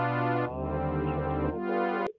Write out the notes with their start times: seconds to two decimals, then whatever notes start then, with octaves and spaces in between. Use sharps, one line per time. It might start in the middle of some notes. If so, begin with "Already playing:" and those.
Already playing: B2 B3 D4 F4
0.45 D#2 D3 G3 C4
1.49 G3 B3 F4